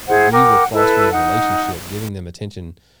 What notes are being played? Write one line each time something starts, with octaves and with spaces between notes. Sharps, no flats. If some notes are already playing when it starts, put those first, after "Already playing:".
E4 G#4 C5 F#5
A#4 F#5 G5 D6
E4 A4 B4 E6
D#4 F#5